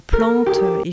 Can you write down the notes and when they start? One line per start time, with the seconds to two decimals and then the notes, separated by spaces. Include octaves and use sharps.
0.13 A#4
0.46 G4